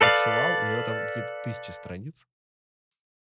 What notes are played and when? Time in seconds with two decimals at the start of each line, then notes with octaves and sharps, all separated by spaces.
0.01 A4 B4 D5 F5